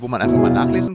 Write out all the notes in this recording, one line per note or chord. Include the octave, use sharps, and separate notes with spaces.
F1 E2 B2 E4 F#4
G#4
F4 G4
E4 F#4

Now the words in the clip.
wo man einfach mal nachlesen